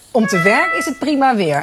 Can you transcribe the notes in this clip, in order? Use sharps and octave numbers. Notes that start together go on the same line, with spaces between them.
C#5
E5
E5